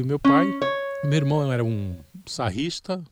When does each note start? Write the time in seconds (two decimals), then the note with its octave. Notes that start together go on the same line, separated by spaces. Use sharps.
0.24 C#4
0.62 C#5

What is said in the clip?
e meu pai. Meu irmão era um sarrista,